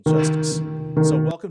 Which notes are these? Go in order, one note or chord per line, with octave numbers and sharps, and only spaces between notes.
D#3
D#3
D#3